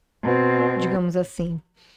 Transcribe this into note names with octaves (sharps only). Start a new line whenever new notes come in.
B2 C4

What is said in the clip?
digamos assim,